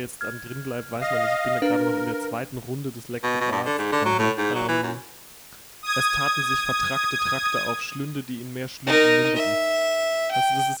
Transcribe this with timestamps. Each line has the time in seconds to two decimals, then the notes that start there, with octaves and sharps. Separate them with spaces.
0.21 F6 G#6
1.01 D#5 F5
1.62 D4 A#4 B4 F5
3.24 B2
3.41 B2
3.52 G2
3.66 D3
3.78 G#2
3.92 D3
4.05 F#3
4.19 A2
4.38 G#2
4.55 F#3
4.68 E3
4.83 F#2
5.83 D#6 G#6
8.87 D#4 A#4
9.36 E5
10.32 G5